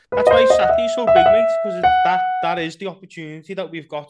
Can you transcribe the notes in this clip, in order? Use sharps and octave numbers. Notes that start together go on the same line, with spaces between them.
B4
D#5
C5
D#5
F#5
E5
E5
F#5
E5
F#5